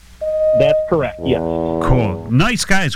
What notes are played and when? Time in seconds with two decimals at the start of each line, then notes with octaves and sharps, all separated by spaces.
0.22 D#5
1.20 E2